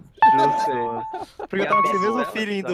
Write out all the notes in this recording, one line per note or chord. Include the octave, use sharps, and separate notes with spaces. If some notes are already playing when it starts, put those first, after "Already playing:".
A5
C#6